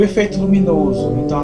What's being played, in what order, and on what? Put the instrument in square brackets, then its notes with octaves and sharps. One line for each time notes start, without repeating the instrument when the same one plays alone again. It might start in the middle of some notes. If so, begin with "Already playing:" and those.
Already playing: [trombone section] F#3
D2 D3 G3
F#2 D3 B3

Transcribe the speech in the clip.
efeito luminoso, então a